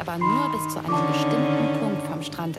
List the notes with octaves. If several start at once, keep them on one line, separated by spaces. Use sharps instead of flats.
D#3 B5 C6 C7
D3 D#3 C#4 A5 C#6 D6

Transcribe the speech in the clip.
aber nur bis zu einem bestimmten Punkt vom Strand